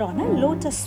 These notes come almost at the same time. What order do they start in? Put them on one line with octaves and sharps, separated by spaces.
D#4 C#4 E4 F3 G3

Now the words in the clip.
on a lotus